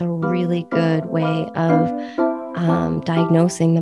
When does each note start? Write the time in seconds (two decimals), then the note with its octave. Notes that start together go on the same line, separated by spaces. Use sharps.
0.22 G3 B3 B4 F5 B5 D6 F6
0.72 A3 C4 B4 F5 B5 D6 F6
1.20 B4 F5 B5 D6 F6
1.69 B3 D4 B4 F5 B5 D6 F6
2.18 C4 E4 E5 A5 D6 F6
2.67 C4 E4 E5 A5 D6 F6
3.16 E4 G4 E5 A5 D6 F6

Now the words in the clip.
a really good way of um, diagnosing the